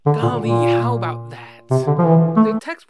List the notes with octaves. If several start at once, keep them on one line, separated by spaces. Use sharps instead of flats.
D3
A#2
A#2
C3
D3
F3
E3
A3